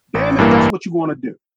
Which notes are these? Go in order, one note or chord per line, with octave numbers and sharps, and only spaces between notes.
A1
G2 E3 A#3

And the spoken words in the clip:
Damn if that's what you want to do,